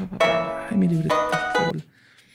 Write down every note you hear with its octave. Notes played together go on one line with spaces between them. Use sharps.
C#3 E3 A#3 C#5 E5
D#3 A#3 B4 D#5
D#5 F#5
G#4 B4